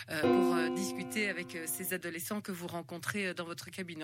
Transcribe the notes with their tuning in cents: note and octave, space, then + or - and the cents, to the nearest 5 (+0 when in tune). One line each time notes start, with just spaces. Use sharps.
C4 -40 F4 +20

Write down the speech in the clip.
pour discuter avec ces adolescents que vous rencontrez dans votre cabinet.